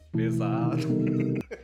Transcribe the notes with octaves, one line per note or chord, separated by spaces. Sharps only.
B2 E3 A3 E4
E3
C3
D#3
C3
B2
C3 G3 B3 D#4 A4
D#3
C3
C3